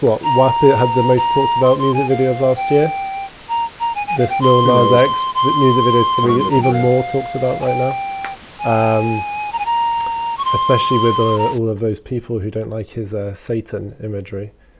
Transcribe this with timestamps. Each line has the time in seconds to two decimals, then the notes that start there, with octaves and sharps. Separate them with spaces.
0.23 A#5
1.17 A#5
1.63 C6
1.79 C6
1.94 G#5
2.09 F5
2.56 G5
3.48 A#5
3.80 A#5
3.95 G#5
4.07 G#5
4.18 F5
4.29 G5
4.41 C6
5.34 C6
6.28 C#6
6.39 C6
6.50 A#5
6.62 G5
6.73 F5
7.61 G#5
7.66 G5
8.59 G#5
9.52 A#5
9.59 G#5
9.65 A#5
10.37 C#6
10.45 C6
11.38 A#5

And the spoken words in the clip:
what WAP had the most talked about music video of last year. This Lil Nas? X music video is probably even real. more talked about right now. Um, especially with uh, all of those people who don't like his uh, Satan imagery,